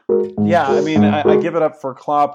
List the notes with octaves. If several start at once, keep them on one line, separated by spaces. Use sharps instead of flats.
G#3 F#4 A#4
G#2
G#3 F#4 A#4
G#2
G#3 F#4 A#4